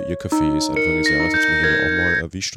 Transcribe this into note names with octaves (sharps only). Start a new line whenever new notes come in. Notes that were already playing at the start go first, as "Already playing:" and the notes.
Already playing: C#5
D#4
A#4 C#7
A#6
D#4
G6
A#4 G#6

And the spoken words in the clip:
ihr Kaffee ist. Anfang des Jahres hat es mich jeder auch mal erwischt,